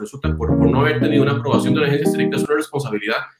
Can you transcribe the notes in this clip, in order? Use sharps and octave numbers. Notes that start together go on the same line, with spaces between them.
D#2
C#3 E3 A#3 C#4
B2
G#3 C#4 E4
A#2
G3 B3 D#4
E3
G3 A#3 D#4 G4